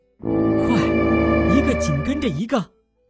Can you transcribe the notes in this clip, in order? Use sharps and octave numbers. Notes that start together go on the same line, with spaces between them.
A1 D#2 D5